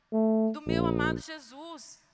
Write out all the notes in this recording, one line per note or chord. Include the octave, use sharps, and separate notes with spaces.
A3
A#1